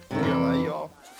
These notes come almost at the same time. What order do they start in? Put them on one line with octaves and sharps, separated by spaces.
C3 D#3 F2 E3